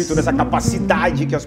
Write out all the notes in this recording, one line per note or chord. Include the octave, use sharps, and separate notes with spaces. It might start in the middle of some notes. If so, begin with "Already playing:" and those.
B1 A#2 E3
C#4
B3
A#3
A#3
F#3
G3
A#3
C#3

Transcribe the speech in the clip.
isso. nessa capacidade que as